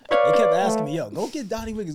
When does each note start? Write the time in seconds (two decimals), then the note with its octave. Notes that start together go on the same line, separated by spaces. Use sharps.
0.11 B4 C#5 D5 F5
0.63 A3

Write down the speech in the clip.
They kept asking me, "Yo, go get Donni Wiggins.